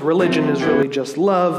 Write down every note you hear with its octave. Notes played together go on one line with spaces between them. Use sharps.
F3 A3 C4
D3 F#3 B3 E4 G4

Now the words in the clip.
Religion is really just love.